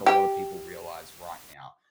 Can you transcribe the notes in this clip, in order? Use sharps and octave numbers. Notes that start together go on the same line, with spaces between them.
G4